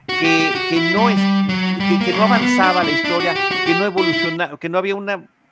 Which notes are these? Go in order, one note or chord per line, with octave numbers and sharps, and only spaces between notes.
F#4
G4
G4
G4
F#4
E4
G3
G3
F#3
G3
A#3
F#3
G3
A#3
B3
D4
E4
D4
F#4
G4
F#4
G4
E4
E4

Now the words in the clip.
que, que no, es, que, que, no avanzaba la historia, que no evolucionaba, que no había una,